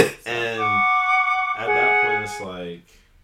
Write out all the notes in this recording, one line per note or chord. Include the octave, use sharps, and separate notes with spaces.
F#5 C#6 D6
G#4 F#5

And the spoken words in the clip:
So. And at that point, it's like